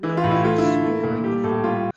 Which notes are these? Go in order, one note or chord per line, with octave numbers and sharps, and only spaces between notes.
E3 E4
F4
A2
E4
A3 F4
E4
D3
A3
A#2
G3 G4
A2 A4
G3 F4